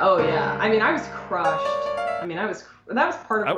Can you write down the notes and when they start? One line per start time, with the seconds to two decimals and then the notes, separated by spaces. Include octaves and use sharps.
0.18 C#2 C#3 G3 D4 A#4
1.44 C#5
1.65 D5
1.86 D5
1.97 F5
2.07 E5